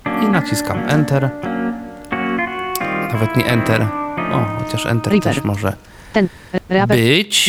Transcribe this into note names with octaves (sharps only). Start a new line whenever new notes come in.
F#3 A#3 C#4 D4
C#4
D4
F#3 A#3 C#4
F#3 A#3 C#4
F#3 A#3 C#4 F#4
F4
F#4
D#3 G3 C4 F4
E4
D#3 G3 C4 E4
D4
F3 A3 C#4 D#4